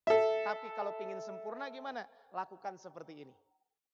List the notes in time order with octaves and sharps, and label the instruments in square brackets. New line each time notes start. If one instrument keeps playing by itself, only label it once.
[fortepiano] A4 E5